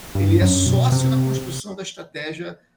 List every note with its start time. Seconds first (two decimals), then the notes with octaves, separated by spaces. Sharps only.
0.15 G2
0.41 F#2
0.66 B2
0.92 C3